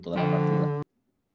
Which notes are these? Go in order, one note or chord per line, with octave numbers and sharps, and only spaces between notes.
D3 F3 G5